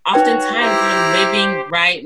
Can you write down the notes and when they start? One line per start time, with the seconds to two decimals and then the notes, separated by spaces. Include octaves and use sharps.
0.13 D#4 F#4 B4 C#5 G5
0.58 E4 G4 C5 A#5